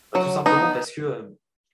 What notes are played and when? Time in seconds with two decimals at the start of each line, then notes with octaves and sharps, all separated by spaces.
0.15 F#3
0.46 B3 D#4